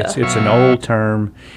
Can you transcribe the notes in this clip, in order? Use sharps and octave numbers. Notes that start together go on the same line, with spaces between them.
B2 F#3 E5 F5 C#6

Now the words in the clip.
it's, it's an old term.